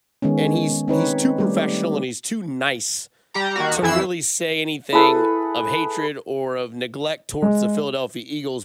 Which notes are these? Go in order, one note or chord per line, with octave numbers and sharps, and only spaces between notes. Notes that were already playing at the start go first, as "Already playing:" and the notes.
D#3 G#3 B3 C#4
C4 D#4 B4 C#5
G3 A3 G4
G3 G4 A#5
D#3 A#3 F#4
F2 E3 E4 E6 C7
E4 G#4 A4 B4
G#3